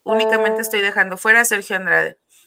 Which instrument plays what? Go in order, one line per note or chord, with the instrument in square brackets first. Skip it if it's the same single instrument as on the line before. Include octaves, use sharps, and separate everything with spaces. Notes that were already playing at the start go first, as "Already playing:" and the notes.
[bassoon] A3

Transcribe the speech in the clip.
únicamente estoy dejando fuera a Sergio Andrade,